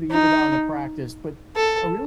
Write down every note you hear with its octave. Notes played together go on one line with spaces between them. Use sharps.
D#4
A4